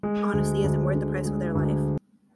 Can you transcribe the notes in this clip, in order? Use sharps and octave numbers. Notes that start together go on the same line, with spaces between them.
G#3
D2
D2
D3
G#3
D2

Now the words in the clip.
honestly isn't worth the price of their life?